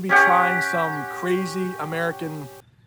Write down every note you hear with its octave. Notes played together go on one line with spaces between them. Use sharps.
C#4 G4 F#5